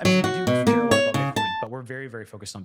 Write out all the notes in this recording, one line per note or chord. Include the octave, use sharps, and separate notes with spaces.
F#3
F#4
B2
A#3
C#5
C#3
A5